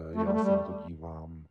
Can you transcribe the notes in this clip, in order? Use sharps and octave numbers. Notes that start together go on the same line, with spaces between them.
A3
G3
A3
G3